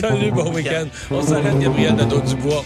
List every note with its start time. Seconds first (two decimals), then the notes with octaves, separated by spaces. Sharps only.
0.10 C3
0.21 A#2
0.32 B2
1.11 C#3
1.19 D3
1.27 D#3
1.36 D3
1.44 C#3
1.51 C3
1.55 C#3
1.66 C3
1.78 A2
1.89 A2
2.01 A#2
2.12 C3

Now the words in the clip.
Salut, bon Week-end. week-end. On s'arrête, Gabriel Nadeau-Dubois.